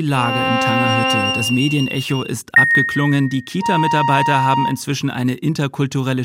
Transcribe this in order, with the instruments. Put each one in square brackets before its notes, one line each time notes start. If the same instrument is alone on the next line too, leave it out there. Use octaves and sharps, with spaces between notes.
[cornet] C4 [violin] F7
[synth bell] A#6
[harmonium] A#5